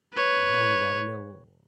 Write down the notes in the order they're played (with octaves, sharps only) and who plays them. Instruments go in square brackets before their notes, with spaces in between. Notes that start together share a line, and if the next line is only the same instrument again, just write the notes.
[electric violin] B4 C#5